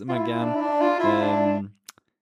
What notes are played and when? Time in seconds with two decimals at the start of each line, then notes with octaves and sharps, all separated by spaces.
0.09 F4
0.14 E4
0.41 D4
0.55 E4
0.61 D4
0.81 F4
1.00 E4
1.21 D4
1.47 D4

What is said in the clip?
immer gern? Ähm,